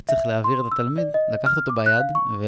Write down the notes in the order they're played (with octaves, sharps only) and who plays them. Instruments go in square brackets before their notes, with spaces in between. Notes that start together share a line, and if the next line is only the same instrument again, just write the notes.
[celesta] E5
C6
E6
D5
D#5
F6
D6
F#6
F5
C#6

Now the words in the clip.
צריך להעביר את התלמיד, לקחת אותו ביד